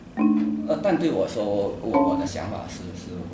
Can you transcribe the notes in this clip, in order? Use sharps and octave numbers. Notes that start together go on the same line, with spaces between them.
A3 D4 D#4
C#4 D4 C#5 F5 A5 C6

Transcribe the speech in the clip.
呃，但对我说，我我的想法是是